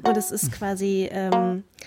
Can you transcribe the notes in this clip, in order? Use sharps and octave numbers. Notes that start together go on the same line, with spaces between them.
F#4
A#3